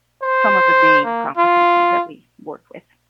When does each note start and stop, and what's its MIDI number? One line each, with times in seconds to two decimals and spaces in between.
0.22 0.99 72
1.05 1.27 58
1.37 2.02 65